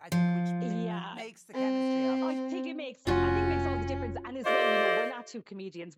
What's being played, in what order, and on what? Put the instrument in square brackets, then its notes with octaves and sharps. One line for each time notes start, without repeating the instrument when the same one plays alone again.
[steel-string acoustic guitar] F3
[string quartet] C4
[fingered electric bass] F1 [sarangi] C#4 [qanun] F4 F#4
[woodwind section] F4 G4 A4 C5 D5 D#5